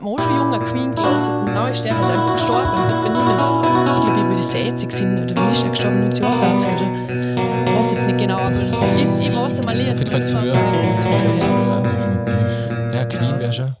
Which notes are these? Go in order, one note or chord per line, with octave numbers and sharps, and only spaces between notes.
A#2 E4 G4
A#2
E4
A#2 D4 F#4
A#2
A#2 E4
F#4
E4
F#4
A#2
E4
F#4
E4
A#2 F#4
E4
F#4
A#2 E4
F#4
C#4 E4
B2 E4
F#4
C#4 E4
B2
B2
B2
B2 A#3 C#4
B2
B2 B3
A#3
G3 B3
B2 F#3
B2
F#3 A#3
B2
F#3 A#3
B2
B2
A#3
B2 E3 G3
B2
B2
B2
A#2 F#3
E3
F#3
A#2
F#3
E3 G3
A#2 G3 B3
A#2
A#2
A#2
A#2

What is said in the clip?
man auch schon jung eine Queen gelassen und dann ist der halt einfach gestorben. Und da bin ich, nicht, ich glaube, ich bin 60 gewesen, oder wenn ist der gestorben, 1980 oder weiß jetzt nicht genau, aber ich, ich weiß einmal nicht, Auf jeden Fall zu früher. zu Wieder früher, ja. früher. Definitiv. Ja, Queen Ja. wäre schon.